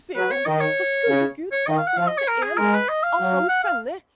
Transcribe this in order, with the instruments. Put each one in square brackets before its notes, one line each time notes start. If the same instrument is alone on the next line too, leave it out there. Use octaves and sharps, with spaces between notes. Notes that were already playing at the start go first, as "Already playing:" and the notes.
[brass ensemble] F#3 [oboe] B4
[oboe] C#5
[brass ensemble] D#3 [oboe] D#5
[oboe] C#5
[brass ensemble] C#3
[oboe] C#5
[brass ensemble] D#3 [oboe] D#5
[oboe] F5
F#5
[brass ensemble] F3 [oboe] F5
[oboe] D#5
C#5
A#4
G#4
[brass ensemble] G#3 [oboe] A#4
[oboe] B4
D#5
F5
[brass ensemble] F#3
[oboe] F#5
F5